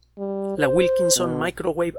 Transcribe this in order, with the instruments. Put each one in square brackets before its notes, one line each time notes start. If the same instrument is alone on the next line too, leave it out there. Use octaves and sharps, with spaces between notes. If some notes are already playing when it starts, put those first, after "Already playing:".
[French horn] G3
C5
B2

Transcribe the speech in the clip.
la Wilkinson Microwave